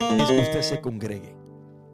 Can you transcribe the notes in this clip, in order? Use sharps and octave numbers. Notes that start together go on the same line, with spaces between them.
A#3
A2
D4
C3
D#3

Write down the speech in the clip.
es que usted se congregue.